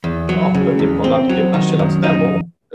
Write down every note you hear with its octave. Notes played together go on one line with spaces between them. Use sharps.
E2
F#3
C#3
E2
C4
F#3
D#3
F#2
D#4